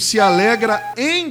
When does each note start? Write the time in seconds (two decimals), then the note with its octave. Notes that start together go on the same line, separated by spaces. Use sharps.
0.17 G5
0.68 G#5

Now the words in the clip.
se alegra em